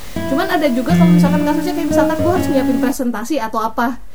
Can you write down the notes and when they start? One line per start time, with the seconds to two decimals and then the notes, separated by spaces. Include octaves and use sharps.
0.16 E4
0.89 F3
1.25 D4
1.91 D#4
2.19 G#2
2.36 C#4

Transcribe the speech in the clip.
Cuman ada juga kalau misalkan kasusnya kayak misalkan gue harus nyiapin presentasi atau apa,